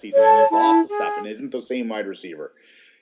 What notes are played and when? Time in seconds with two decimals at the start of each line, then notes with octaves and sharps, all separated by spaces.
0.12 A4 C#5
0.24 A5
0.50 E4 A5
0.90 G#4